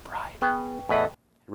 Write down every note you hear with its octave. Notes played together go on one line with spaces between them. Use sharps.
B3 G#4 B4 G5 C#6
E2 A2 A4 B4 D#5 E5